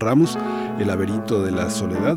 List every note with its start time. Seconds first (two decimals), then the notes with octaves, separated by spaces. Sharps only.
0.24 B2 A3 F#4
0.36 G#4
0.46 F#4
0.67 B2 A3
1.10 A2 G#3
1.53 A2 G#3
1.95 E3 G#3 D4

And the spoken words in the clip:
Ramos el laberinto de la soledad